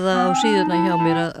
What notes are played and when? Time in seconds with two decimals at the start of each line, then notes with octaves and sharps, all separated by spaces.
0.14 B3 G5
0.28 C4
0.33 G#5
0.42 D4
0.52 D#4 A5
0.70 E4 A5
0.90 A5
0.99 E4
1.09 G5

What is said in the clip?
það á síðuna hjá mér að,